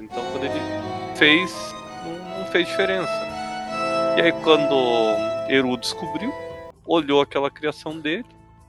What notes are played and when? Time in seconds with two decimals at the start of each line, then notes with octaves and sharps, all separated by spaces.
0.10 G2 E3 A3 C4 F#4 F#5
0.46 D#4 D#5
0.82 A2 F#3 C4 E4 F#4 F#5
1.18 C5 C6
1.54 C3 E3 A3 D#4 D#5 D#6
1.88 F#5 F#6
2.24 B2 G3 C4 E4 E5 E6
2.60 E5 E6
2.95 D#3 A3 D#4 E5 E6
3.31 F#5 F#6
3.67 C3 E3 A3 C4 E4 E5 E6
4.39 D#3 A3 C4 E4 E5 E6
4.74 E5 E6
5.09 A2 F#3 C4
5.81 G2 F#3 C4 E4 A4 A5
6.17 B4 B5